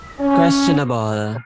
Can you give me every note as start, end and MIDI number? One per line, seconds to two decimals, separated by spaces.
0.20 0.75 61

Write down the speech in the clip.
Questionable.